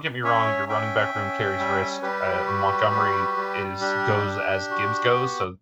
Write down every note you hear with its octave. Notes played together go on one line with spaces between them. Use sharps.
C#4 C#5 E5
C#4 E5 G5
C#4
G3
G3 G4 B4
F#4
G3
G3
D4 G4
D4
F#4
B3